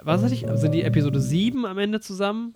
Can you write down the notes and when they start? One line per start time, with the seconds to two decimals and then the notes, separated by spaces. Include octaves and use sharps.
0.09 A#2 G3 C5
0.44 A#2 G3 C#5
0.65 D5
0.77 A#2 G3
1.12 C2 B2 G3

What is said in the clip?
Was hatte ich? Sind die Episode 7 am Ende zusammen?